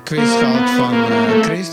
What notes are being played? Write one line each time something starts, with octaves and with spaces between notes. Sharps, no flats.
A#3
B3
A#3
A#3
A3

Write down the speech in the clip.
quiz gehad van eh Chris.